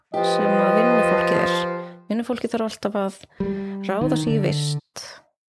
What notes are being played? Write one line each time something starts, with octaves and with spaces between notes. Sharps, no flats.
F3 G4 B4 D#5
G3
D#3
D3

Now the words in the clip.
sem að vinnufólkið er. Vinnufólkið þarf alltaf að ráða sér í vist